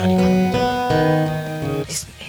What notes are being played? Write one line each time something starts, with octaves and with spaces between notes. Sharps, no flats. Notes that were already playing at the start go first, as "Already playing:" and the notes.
Already playing: F#3
B3
B3
D#3
D#3
C#3